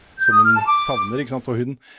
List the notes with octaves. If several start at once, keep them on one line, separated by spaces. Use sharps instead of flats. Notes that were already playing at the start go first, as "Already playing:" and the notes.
G6
D#6
F6
A5
D6